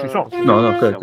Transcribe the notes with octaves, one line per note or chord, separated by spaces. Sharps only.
F4